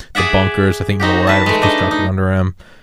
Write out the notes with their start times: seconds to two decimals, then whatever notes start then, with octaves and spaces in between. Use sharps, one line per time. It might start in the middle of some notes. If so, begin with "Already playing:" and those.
0.15 G#4 D5 E5 F#5
1.00 C4 D#4 F#4 G4
1.27 B4 A5
1.46 G#3 A3
1.62 D4 D#4 D#5
1.91 D#4